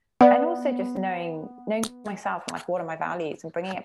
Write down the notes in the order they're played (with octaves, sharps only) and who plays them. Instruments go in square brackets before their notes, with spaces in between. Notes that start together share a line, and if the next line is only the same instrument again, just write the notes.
[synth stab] B3 [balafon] D5 F#5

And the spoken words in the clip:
and also just knowing knowing myself and like what are my values and bringing it